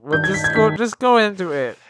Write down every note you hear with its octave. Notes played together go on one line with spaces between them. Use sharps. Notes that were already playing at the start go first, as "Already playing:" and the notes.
G2 D#3 G6
G#6
B6
G#6
D#3 B6